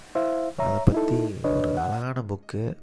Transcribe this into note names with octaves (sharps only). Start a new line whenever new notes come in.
E4 C5 E5 F5
C#5 E5 A#5
D#4 E4 A4
D4 B4 C#5 D#5
F#5